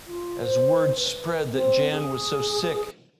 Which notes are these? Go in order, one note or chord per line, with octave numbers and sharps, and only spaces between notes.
F4
C5
B4
C4
G#4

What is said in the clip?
as word spread that Jan was so sick,